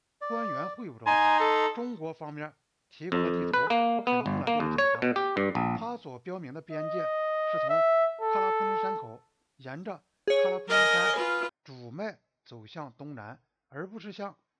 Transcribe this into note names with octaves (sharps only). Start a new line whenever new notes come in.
D5
D#4 G#5 A#5 C6
A4
F2
B4
A#3
B3
G1
A#3
D#2
C#5
B2
G4
G2
A#1
D#5
E5
A4
G#4 C#5
A#4 D#5 G#5 D#6 F6
F4 B4